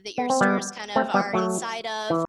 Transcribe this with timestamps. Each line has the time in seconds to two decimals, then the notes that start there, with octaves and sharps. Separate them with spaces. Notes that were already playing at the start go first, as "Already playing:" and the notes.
0.18 B3
0.30 C4
0.41 G3 B3
0.96 A3 C4
1.14 G3 B3
1.33 F#3 A3
2.10 E3